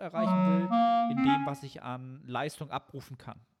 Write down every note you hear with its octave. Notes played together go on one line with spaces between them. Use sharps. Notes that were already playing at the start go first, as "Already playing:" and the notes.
A3
F#3
A#3
C4
C#4